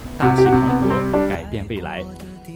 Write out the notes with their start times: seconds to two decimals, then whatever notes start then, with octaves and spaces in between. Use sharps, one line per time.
0.22 C3 F#4
0.38 G4
0.46 F#4
0.53 C3
0.67 B3
0.82 G3
0.90 C4
1.13 G3 D4